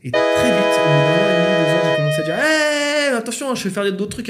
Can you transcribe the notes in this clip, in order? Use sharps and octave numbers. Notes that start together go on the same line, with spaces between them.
E4 G#4 B4 D#5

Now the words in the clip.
Et très vite, au bout d'un an et demi, deux ans, j'ai commencé à dire, hé, attention, hein, je vais faire d'autres trucs.